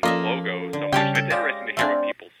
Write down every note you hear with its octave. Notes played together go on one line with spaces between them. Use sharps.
F3 A#3 C#4 F4 A4 D#5 E5
D3
C#3 G3 C#4 G4 C#5 G5 A5
A4
G#3 G4 D5 F5 A#6
A3 C4 D4 E5 F5 G#5